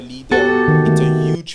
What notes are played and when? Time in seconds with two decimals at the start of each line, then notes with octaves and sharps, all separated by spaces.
0.31 B3 F#4 G4 A4
0.68 D#3
0.86 A3